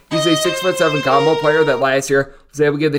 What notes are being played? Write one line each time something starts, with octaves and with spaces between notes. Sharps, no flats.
D#5
C5
C5
A#4
A#4